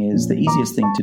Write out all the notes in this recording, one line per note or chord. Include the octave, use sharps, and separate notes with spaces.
A#2 F3 C#4
A#5 D6
A5 C#6